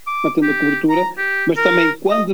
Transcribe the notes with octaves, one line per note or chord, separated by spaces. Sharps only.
D6
G4
A#5
G4
A#4
D#5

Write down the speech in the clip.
mantendo a cobertura, mas também quando